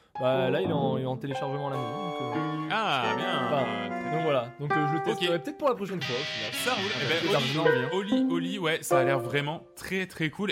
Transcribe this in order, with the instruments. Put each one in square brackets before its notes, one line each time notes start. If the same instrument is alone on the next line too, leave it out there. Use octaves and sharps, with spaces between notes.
[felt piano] G#5
F#3
A#4
A1
A3
[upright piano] C5 G5
[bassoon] D3 [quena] C#6
[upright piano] D#3 D5 G#5
[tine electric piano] F#3 B3 D5 [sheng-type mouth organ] A4 A#5
[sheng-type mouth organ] G4 E5
G#4 B4 F5
F4 F5
[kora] G4
[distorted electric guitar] G4 D#5
C#4 E5
A2 G3
E3 E5
G4 G#4
[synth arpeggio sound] A#4 B4 F#6 G6 A#6
C4
F4 C5 D5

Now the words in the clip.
bah là il est, en, il est en téléchargement à la maison, donc euh, Ah, bien. Enfin, très Donc bien. voilà, donc euh, je le testerai peut-être pour la prochaine fois au final. Ça roule. Ah Eh bah, ben, Oli, hein. Oli, Oli, ouais, ça a l'air vraiment très très cool.